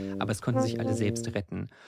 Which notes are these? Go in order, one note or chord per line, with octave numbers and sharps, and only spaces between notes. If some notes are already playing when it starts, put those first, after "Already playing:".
Already playing: G2
A#2 C4
C4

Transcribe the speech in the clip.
Aber es konnten sich alle selbst retten.